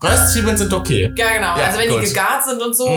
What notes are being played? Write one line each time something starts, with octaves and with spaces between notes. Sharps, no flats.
A#1 F2 C4 F6 G6 G#6